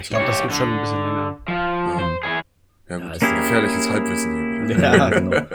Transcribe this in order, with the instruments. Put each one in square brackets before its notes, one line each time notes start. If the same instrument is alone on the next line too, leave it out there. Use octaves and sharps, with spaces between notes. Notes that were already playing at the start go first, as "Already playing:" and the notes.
[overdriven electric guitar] G4 C#5
D3
F3
C5
E3 G#4
[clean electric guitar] A#3 C#4 E4 G4 G#4 A#4